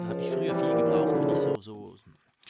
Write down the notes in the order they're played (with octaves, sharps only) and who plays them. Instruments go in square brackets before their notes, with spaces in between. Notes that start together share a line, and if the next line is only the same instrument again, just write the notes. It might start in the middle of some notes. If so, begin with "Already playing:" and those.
Already playing: [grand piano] F3
[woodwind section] C#2
C3
[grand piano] E3 [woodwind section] G3
[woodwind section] A#3
[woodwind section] F#2 [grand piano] D#3
[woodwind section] D3
[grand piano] C#3
[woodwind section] F3